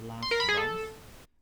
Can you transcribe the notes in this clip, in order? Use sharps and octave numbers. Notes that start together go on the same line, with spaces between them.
C6
A#4
B5
G#4
A4